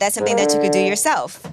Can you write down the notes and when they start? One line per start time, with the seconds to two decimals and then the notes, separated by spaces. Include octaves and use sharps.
0.20 G#2
0.29 A#3
0.39 D3